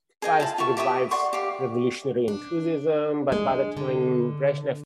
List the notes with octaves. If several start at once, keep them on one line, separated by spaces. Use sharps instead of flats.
G#4 D#5 G5
E4 F4 A5
F4 E5 C#6
G4 E5 B5 D#6
D5 F#5 C6 C#6
G4 F5
D4
G#3
D3